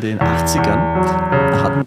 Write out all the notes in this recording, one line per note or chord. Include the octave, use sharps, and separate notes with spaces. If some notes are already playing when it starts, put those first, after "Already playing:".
E2
E2
F#3
C#3